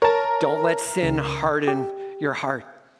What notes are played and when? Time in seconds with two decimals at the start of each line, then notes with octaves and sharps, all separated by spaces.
0.02 A#4 C#5 A5
1.03 C#2 C#3
1.68 G4